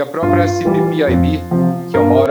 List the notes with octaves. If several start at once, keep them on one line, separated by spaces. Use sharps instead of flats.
G2 F4
E3 G3
F2
C3 F3
G2 A#4